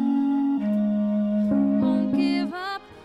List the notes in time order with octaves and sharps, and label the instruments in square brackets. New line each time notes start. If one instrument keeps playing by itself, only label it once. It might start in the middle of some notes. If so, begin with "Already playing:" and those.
Already playing: [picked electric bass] A#3 [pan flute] C#4
[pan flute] G#3
[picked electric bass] C#4
C4
C#4